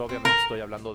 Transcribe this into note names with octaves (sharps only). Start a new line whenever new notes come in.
C4
A#4